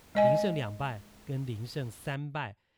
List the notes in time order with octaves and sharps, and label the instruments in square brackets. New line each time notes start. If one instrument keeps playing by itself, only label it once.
[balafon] G#3 D#5 G#5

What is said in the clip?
零胜两败跟零胜三败，